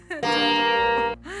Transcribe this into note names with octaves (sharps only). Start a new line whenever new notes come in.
G2 A#3